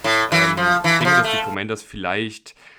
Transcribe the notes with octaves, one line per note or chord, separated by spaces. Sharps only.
A2
E3
F3
E3
E3
F3
A3